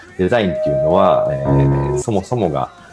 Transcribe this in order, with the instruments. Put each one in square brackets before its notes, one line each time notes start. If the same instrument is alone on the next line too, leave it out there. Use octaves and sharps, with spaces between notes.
[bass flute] D#5
[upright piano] C#2
[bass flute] F#4